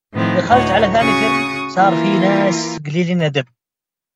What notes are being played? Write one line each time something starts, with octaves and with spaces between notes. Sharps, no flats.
A2 D#3 F3 B3 C4
D2 A2 D#4 B4 C#5 F#5
C#3 F#4 C#6 D#6
E3 A#3 E4 F4 A#4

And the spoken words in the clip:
دخلت على ثاني ترم صار في ناس قليلين ادب